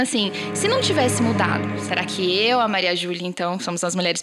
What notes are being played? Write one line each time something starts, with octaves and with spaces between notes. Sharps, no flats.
G#2 D3 D#3 F3 G#3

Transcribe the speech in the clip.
assim: se não tivesse mudado, será que eu, a Maria Júlia, então, somos as mulheres